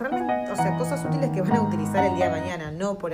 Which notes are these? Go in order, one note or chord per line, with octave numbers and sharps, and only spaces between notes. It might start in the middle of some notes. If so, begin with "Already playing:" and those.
B3 F#5
G#5
D#5 F#5
E3 F#5 A#5
D#3
G#2 F#5 A#5
F#2 F#5 A#5
D#5 F#5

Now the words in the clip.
realmente, o sea, cosas útiles que van a utilizar el día de mañana, no por